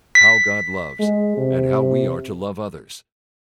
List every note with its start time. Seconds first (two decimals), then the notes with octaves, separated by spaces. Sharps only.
0.15 B6
1.00 G#3
1.37 C3